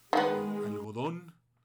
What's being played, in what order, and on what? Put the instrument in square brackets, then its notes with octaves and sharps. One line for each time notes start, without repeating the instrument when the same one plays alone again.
[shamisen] D#3 B3 [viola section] G#3